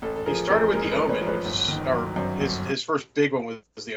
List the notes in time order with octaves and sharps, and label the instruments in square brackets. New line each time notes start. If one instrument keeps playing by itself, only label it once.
[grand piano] A1 [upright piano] A4
[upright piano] A4
[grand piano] F3 [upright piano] G#4 A#4
[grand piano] A1 [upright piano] G#4 A#4
[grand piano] G#2 [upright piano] G#4 A#4
[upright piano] A4 B4
[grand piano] A1
[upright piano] B4 C#5
[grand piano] F3
[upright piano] B4 C#5
[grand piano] G1
D#3
F#3
[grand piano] F#2 [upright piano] C5 D5
[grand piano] G1